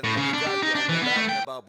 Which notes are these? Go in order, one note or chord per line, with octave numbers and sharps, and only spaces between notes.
A2
C#3
D4
G4
D#4
D4
E3
B3
A3
G5